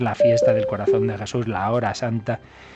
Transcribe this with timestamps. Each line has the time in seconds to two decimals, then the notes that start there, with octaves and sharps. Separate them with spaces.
0.20 D5
0.42 C5
0.87 G4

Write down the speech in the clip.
la fiesta del corazón de Jesús, la hora santa.